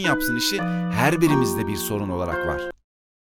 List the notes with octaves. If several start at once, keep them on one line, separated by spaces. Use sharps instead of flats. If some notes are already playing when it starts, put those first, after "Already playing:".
D#4 B4
F3 D5 D#6
A#3 F4 G4 G5 A#5 C#6
F4 C5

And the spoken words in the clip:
yapsın işi her birimizde bir sorun olarak var.